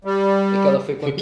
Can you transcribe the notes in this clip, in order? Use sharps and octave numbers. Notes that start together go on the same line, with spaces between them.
G3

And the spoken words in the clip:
Aquela foi Foi quanto?